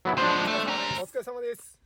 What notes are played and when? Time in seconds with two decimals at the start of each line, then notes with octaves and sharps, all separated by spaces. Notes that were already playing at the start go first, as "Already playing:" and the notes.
0.05 F#3 B3 E4
0.18 F3 G#3 D4 C5
0.47 A3
0.68 C#4 A#4